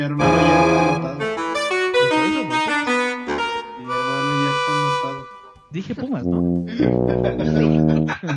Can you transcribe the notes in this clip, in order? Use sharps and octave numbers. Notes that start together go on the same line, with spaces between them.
E2 C#3 E3 F3 G#5 D6
A3
E3
D5
F#4
B4
D#4
D#4
D4
B3
D2
A#4
B4 D6
F2
B1
D#2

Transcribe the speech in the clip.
hermano ya está anotado. Pues por eso voy Pumas. Mi hermano ya está anotado. Dije Pumas, ¿no? Sí.